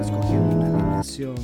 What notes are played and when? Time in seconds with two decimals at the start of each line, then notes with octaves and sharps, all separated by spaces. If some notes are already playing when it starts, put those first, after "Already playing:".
Already playing: G#2 D4
0.29 E3 G#3
0.74 G2